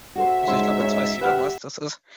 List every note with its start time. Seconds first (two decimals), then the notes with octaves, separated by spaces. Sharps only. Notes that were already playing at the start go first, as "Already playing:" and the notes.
0.16 F#4 A4 C5 E5
0.48 G#2 C#3 C#5 C6
0.80 C#4 D#4 C#5
1.21 G4 B4 F#5 F6